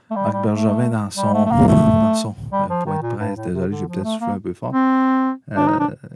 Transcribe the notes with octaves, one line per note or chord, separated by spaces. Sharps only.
A3
G3
G3
A3
G3
A3
A3
A#3
A3
G3
F3
D#3
A#2
G2
A2
C3
D3
F3
A3
A#3
C4
D4
D#4
D4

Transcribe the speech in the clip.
Marc Bergevin, dans son, dans son euh, point de presse, désolé, j'ai peut-être soufflé un peu fort, euh,